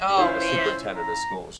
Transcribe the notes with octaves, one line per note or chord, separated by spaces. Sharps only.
C#4 E4 F4 C5
A#5